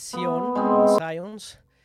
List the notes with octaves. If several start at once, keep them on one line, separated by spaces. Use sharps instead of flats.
B3
G#3 B3 C4